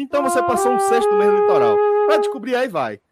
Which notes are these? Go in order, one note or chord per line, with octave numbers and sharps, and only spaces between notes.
F4
G4
G#4